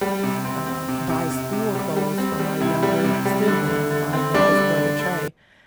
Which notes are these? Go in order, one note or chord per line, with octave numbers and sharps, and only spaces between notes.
G3
C3
C4
C4
C3
C3
C3
C3
G3
G3
C4
G3
C3 E4
G3
C3
G3
D3
D3
D3
C4
G3 D4
D3
D3
D3